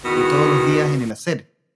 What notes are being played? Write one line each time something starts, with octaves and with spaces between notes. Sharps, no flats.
E2 B2 D#3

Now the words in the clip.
eh, todos los días en el hacer.